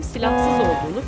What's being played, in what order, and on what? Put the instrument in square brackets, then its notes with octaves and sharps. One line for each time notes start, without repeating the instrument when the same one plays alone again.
[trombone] B3 [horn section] C#5 F5 G#5